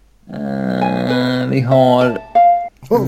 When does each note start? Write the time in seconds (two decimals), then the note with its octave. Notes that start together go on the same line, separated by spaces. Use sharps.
0.82 G#5
1.10 B4
1.71 E5
2.01 A5
2.35 F5